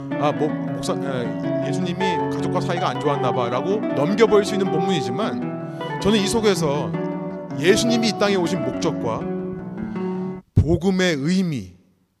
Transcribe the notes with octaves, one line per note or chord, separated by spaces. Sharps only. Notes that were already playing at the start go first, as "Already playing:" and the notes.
Already playing: C#3
E3 D4
C#4
E2
B3
E2 C#4
C#3
F#3
E2
E2 C#4
C#3 E4
F#3 F#4
F#2
F#2 A4
C#3
F#3
C#2
C#2 F#5
C#3 B4
A4
F#3 G4
B1 F#4
B1 D4
B2
E4
E3 D4
F#2 C#4
F#2 E4
C#3 F#4
F#3 G4
B1
B1
B2
E3
D2
D2 B4
A4
C#3 B4
G2 F#4
G2
E3
E3
F#3 D4
E2
E2
C#3
E3 E4
E4
B1 F#4
B1
A2
F#2 D4
E4
F#2 D4
C#4
E3
E3
F#3
B1
B1
A2
F#3
D2